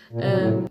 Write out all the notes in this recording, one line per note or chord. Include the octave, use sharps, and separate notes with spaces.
A#2
C3
F#3
A2